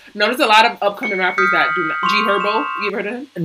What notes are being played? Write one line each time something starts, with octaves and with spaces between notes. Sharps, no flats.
C#7
D#6 F6 G6 B6 C#7
F#7
C6 C#6 F7
E7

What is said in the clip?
no, there's a lot of upcoming rappers that do not. G Herbo, you ever heard of him?